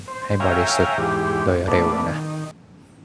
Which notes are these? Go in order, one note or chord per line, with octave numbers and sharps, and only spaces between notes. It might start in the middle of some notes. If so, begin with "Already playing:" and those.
C5
C#5 E5 F5 G5 G#5 A#5
E2 G#2 G4
A#2 A3 B3 D4
D#3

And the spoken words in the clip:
ให้บริสุทธิ์โดยเร็วนะ